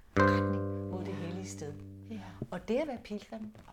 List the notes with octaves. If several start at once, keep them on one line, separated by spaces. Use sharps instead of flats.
G2 C5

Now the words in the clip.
retning mod det hellige sted. Ja. Og det at være pilgrim,